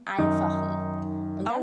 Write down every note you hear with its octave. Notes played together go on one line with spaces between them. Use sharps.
F#2 D#3 D#4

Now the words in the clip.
einfachen. Und dann